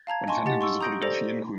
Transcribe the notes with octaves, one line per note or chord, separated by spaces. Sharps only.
F5 A5 A#5 G#6
D#5 G#5 A5 C6 C#6
G4 D#5 F#5 A6
C6 C#6 E6
A#5 D#6 G6 A#6 D7
G4 A4 C5 D5 A#6 F7